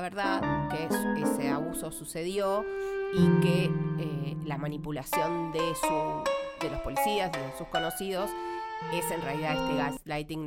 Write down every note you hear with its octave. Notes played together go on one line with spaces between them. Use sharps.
C#4 E4 C6
C#2 D3 D4 A#5 D6 A6
F#5
G#3 B3 G#4 B4 A#5 G#6
A3 C4 D4 A#4
E4
G4
D#3 F3
D4
C5
D#4
C#5
E4
C#4
C3
F#5
F4 A4
E3 A#4
C4 F6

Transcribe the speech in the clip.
verdad, que ese abuso sucedió y que eh, la manipulación de, su, de los policías y de sus conocidos es en realidad este gaslighting